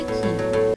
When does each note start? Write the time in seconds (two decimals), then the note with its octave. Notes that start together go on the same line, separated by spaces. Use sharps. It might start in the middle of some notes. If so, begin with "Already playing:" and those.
Already playing: F#3 B3
0.08 A2
0.23 A2
0.39 F#3
0.53 A2